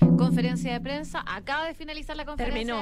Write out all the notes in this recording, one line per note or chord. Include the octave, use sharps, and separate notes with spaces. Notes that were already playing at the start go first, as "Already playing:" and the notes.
E3 F3 B3 C#4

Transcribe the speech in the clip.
conferencia de prensa. Acaba de finalizar la conferencia Terminó.